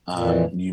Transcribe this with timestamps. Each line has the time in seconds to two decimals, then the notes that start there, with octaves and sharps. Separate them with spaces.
0.11 A#2
0.16 F2
0.21 E3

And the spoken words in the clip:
um, you